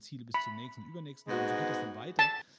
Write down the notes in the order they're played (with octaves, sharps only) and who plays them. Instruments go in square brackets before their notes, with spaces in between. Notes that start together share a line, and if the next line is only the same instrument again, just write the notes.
[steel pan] B5
[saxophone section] G#2 G#3 B3 F#4
[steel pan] A5